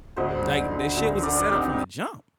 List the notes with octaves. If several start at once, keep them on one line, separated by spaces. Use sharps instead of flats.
D2 C5 D#5
D3
D3
D2
D3 A#4 D5
A#4 D5
C4 D#4 G4
D#4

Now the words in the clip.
Like that shit was a setup from the jump.